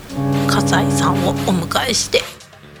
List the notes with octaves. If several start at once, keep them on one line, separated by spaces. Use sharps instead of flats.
G2 C#3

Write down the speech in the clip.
笠井さんをお迎えして